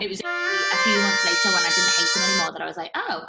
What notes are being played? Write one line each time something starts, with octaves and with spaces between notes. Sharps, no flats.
F4 D5
G4
C5
A#4
A#4 D5
A#4
D5
C5